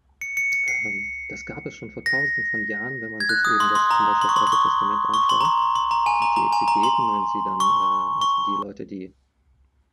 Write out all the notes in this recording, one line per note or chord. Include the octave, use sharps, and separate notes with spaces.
C#7
C#7
C#7
C7
A#6
G#6
F#6
D#6
C6
C6
A#5
C6
C#6
C6
C6
C#6
C#6
C6
A#5
C6
C6
A#5
G#5
A#5
A#5
G#5
A#5
C6
C#6
C#6